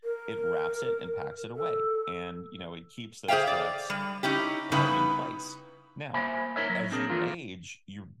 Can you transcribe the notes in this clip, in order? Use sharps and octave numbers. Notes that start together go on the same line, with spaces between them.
A#4
A4
G#4 C5 C#5 E5 F5 G5
D5
G3
C#4 D#4 E4 G4
C#3 G3 B3 D#4 E4 B4
A#3 C5 E5 G#5 B5
D#4 A#4 C#5 E5
F#3
C4 D4 G#4 A#4
E3 F3 A3 A#3 F4